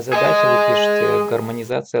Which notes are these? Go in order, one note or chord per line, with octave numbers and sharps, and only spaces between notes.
G#4 D#5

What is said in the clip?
задача, вы пишете, гармонизация